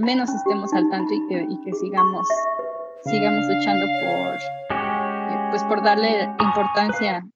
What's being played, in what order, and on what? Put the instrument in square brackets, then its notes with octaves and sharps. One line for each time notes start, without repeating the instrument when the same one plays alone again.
[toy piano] B5
C#4
G4
D#4
B5
C#4
G#4
C#6
E5
B4
[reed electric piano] C#3 [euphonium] D4 [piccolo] F5
[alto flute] C#5
[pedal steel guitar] G#3 C#4 F#4 G4
G#5 A#5 C#6 D#6
B4 F5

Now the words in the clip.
menos estemos al tanto y que, y que sigamos, sigamos luchando por, eh, pues por darle importancia